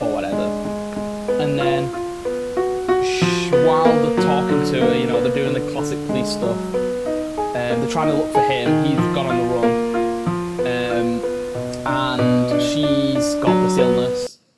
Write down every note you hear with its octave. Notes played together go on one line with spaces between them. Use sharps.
D4
G#3
G#3
G#3
B3
F4
F4
B3
F#4
F#4
F3
B3
A#3
F#3
D3
A#3
B3
D3
D3
G#3
F#3
B3
D#4
G#4
A#3
D#4
G#4
D#3
F3
F4
A#3
F4
F3
B3
F4
B3
B2
D4
B2
D4
D4
D4
F#3
B3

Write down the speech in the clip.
or whatever. And then sh- while they're talking to her, you know, they're doing the classic police stuff. Um, they're trying to look for him. He's gone on the run. Um, and she's got this illness.